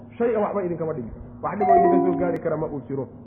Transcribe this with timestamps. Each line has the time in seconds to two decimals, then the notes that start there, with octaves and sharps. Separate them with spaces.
1.61 F#5
1.69 F5
1.76 G4
1.84 F4
1.92 C#4